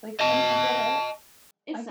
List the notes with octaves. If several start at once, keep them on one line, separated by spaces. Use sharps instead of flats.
D#5 A5